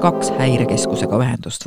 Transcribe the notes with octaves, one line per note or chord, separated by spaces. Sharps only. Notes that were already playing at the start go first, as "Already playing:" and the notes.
Already playing: A2 E3 G#3 C4
G4
G4
F#4